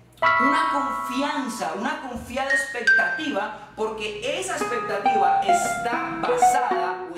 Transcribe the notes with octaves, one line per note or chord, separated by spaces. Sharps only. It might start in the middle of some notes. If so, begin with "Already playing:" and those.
E5 B5 C#6 E6 F6 B6
A#6
G6
G#4
G5
F5
F5
E4
B4
F#5
F#4